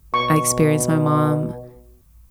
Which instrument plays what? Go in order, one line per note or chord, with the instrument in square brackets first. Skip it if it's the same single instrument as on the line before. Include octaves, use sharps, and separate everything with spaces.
[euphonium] B2 [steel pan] C#6